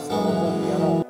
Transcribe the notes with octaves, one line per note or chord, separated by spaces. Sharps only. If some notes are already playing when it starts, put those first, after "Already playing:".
Already playing: D3
F#2 G#3 B3
E3
E3
F#2
E3